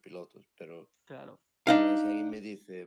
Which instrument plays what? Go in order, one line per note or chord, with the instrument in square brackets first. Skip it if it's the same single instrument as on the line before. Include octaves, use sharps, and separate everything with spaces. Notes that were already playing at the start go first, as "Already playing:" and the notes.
[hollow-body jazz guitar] D4 D#4 F5